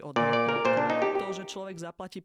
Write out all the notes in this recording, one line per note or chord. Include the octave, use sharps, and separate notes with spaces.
A#2 D5
D5
A#4
A#2 C5
D4
D#4
G4